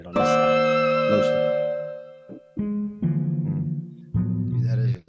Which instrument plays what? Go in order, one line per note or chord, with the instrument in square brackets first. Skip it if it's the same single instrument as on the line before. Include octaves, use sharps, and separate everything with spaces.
[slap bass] D#3 A#3 [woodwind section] C5 [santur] D5 F#5 [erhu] E6
[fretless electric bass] G#3
D3 E3 F3 A#3
A2 F3 F#3 B3
B2